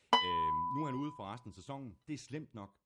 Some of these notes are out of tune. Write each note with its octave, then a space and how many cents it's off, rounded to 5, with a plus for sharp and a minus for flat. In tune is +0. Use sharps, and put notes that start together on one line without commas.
B5 +15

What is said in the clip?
Øh, nu er han ude for resten af sæsonen. Det er slemt nok.